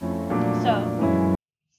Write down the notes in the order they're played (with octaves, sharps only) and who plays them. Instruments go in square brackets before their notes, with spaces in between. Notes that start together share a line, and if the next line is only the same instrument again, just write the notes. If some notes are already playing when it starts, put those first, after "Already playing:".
Already playing: [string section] F2 [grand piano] F3 A3 C#4 E4
[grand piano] A#2 F#3 A3 D4
[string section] F#2 [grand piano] E3 G#3 C#4 E4